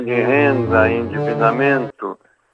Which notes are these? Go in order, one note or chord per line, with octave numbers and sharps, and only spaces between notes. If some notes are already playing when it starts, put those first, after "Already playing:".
B2
A#2
F#2
D3
C#3
C#3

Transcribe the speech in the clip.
de renda e endividamento,